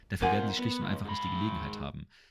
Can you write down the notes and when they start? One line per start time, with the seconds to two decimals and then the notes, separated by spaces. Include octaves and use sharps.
0.22 C4 F4 A#4 F#5 G#5
0.59 B3
0.82 C#2
1.05 G#2 B5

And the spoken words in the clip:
Dafür werden sie schlicht und einfach nicht die Gelegenheit haben.